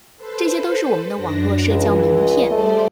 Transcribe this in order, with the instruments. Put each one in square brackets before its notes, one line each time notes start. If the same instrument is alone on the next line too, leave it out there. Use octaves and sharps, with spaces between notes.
[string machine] A4 B4 C5
F#2 D4 A#6
[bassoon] C#2 [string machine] E3
[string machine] D#5
[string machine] G3 C5 D5 [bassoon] A3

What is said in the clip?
这些都是我们的网络社交名片。